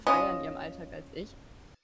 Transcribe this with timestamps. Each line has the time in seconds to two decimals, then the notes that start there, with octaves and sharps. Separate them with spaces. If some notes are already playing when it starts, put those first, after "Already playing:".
0.07 C#4 F4 C#5 D#5